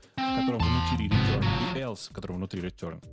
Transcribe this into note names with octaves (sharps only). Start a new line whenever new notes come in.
C4
E2 A5 C6
G1 G#2 C3 F3 B3
F3 F#3